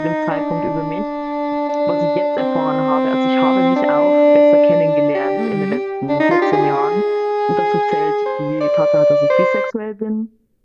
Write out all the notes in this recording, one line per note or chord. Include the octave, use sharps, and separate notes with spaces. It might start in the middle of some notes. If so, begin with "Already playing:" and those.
Already playing: D#4
D4
D4
C4
D4
G4
D4
D#4
F4
G4
G#4
G#4
C5
D5
C5